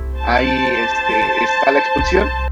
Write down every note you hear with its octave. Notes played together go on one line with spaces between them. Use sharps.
C5 A5